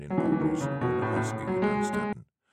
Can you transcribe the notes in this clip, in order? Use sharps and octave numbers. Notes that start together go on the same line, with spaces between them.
F#3
E3
D#3
E3
D#3
C#3
B2
A2
A2
F#3
G#3
G#3